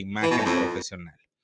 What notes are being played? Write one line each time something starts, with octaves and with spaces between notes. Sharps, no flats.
E3
B2
A2
F2